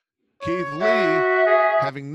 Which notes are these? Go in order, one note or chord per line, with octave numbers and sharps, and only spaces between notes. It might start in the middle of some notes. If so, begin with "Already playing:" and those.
C#5
F#4 E5
G#4